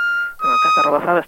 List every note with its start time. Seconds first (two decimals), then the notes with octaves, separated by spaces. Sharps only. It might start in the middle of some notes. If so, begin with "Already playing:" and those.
Already playing: F6
0.42 D#6